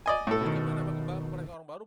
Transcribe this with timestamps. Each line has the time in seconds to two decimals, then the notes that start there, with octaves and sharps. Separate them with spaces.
0.06 D5 D#5 G#5
0.27 A2 A4
0.41 B2 D#3